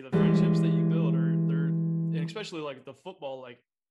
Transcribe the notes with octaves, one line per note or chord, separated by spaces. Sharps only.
E3 G3 G#3